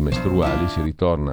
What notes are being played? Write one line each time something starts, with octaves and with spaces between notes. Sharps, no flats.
B1 G2 F3 B3 C5
D4 E4 F4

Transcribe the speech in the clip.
mestruali si ritorna